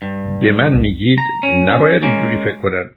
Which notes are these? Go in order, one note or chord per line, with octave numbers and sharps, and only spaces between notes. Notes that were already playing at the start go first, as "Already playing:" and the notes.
G2
A#5
C#4
G#3 A#3 C#4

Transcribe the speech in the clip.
به من میگید نباید اینجوری فکر کنن.